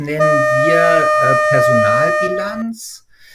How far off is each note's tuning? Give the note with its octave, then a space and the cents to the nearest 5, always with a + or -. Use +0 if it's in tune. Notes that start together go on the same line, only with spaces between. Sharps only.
D#5 -35